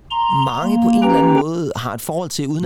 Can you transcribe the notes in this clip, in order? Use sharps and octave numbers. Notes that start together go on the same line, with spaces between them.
A#5 C6
A#3
C#4 G4 B4 G5 A#5